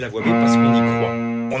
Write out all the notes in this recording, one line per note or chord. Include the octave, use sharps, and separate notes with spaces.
A#2